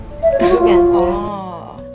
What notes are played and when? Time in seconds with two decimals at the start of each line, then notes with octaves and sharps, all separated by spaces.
0.23 E5
0.32 C#5
0.40 F4
0.49 F#4
0.58 F4